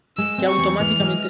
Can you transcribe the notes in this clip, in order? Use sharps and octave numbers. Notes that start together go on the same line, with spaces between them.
G#3 E6
C4
C#6
E2
E3 F6
G#3